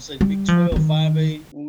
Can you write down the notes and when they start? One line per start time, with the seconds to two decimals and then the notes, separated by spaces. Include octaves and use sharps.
0.21 G3
0.48 F3
0.72 F3
0.76 D#3